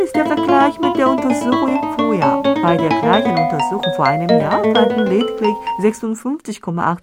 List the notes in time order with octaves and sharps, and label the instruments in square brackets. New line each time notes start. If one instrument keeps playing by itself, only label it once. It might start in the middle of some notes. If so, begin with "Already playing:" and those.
Already playing: [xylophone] C5
[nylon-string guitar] D#4 [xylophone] F5
[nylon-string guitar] E4
[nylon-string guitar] E4 [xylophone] A4
[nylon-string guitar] F4
[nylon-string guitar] E4 [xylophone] B5
[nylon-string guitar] F4 [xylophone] B5
[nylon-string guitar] E4
[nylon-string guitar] E4 [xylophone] E5
[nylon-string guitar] D4
[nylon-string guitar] D4 [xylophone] G#5
[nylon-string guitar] E4
[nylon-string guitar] E4 [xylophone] C#6
[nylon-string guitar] D4
[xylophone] A5
[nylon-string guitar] D#4
[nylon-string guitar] D4 [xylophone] C#6
[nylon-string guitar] C#4 [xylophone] A5
[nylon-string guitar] C#4 [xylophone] C#5
[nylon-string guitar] D#4
[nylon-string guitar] F4 [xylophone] C#5
[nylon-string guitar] E4
[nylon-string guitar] E4 [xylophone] G#5
[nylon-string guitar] A#3
[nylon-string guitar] C4 [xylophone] C#5
[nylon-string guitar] B3
[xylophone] F5
A#5
C#5
F5
[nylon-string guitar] A#3 [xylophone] D#5
[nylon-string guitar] G3
[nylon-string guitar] G#3 [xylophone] D#5
[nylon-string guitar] A3
[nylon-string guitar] A#3 [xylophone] B4
[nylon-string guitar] B3
[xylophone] B4
[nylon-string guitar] C4
[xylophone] A4
A#5
A#5